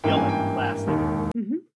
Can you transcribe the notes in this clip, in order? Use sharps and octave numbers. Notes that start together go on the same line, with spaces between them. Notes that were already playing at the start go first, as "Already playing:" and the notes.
G#1 G2 E3 A#3 C#4 G5
G#5
G5
E1 D#2 D#3 G#3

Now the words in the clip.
feel like plastic. Mm-hmm.